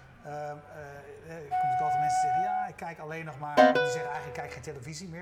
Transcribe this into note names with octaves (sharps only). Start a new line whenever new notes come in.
F#5
B3 C4 D#5 F5 F#5
B4